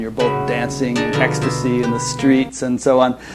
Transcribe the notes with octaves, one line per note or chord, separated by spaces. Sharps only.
C#3 C#4 E4 F#4 E5 B5
D4 D#4 G#4 D5 D#5
B2 D3 F3 A#4
B2 C5 E5
G4 B4
A#3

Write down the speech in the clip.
you're both dancing in ecstasy in the streets and so on.